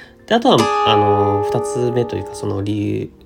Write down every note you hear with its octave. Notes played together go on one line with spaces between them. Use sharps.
D4 G#4